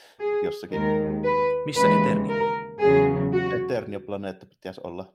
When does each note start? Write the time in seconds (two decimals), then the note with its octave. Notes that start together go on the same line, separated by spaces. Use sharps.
0.20 G#4
0.72 D#2 D#3 G#3 A#4
1.24 B4
1.76 D#2 C#3 E3 G#3 B4
2.29 A#4
2.81 E2 C#3 F#3 G#4
3.33 F#4